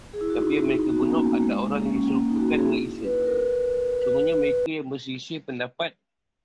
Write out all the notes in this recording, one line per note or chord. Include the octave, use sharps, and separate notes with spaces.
G#4
E4
F#4
D#4
D#4
B3 F#4
C#4
A#3
G#3
A#3
C#4
C#4
A#3
D#4
F#4
G#4
E4
B4
B4
A#4
B4
B4